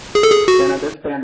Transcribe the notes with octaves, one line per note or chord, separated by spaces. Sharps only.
G#4
A4
G#4
F#4